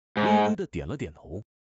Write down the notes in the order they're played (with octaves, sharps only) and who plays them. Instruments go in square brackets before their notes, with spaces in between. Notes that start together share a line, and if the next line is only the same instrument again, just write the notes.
[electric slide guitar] G#2